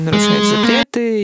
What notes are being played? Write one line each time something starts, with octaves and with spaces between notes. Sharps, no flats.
G#3
A#3